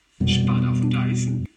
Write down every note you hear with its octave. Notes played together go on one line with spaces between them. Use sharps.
F2 B2 G3 B3